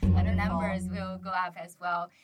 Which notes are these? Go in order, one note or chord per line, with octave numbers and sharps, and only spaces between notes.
F2 F#3